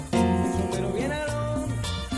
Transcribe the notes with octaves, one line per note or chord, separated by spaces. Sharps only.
F3 F#3 A#3 F4